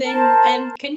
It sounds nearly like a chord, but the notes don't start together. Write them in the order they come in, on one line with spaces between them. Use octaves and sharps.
A#4 A5 C5